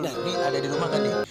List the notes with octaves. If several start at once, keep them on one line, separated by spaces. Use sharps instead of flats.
A#1 A#2 E3 D#6
F4 G4 C5 F5 B5
A#2 G4
C#3 E3 A#3 A#4 F#5 B5
C#3 G#3 B3 E4 F#4 G#4
F2 F#4 G#4 F#5 G5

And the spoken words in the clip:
Nah. Nih ada di rumah kan nih?